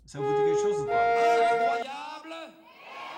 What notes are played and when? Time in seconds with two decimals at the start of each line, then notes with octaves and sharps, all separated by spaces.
0.18 G#4
0.89 A#4 F5